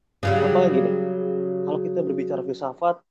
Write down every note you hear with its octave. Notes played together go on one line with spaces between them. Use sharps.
C#3 F#3 G3